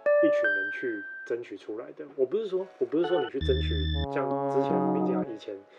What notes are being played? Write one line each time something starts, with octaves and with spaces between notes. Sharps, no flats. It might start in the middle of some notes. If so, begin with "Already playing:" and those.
D5
G6
A4 F#5
D#2 A6
C#3
C#4
F#3 D#4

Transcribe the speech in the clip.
一群人去争取出来的。我不是说，我不是说你去争取，像之前民进党以前